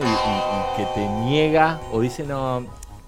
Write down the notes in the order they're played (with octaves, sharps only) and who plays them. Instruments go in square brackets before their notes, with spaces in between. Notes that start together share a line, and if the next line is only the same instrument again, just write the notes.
[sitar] B2 C4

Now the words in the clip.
Y, que te niega o dice no.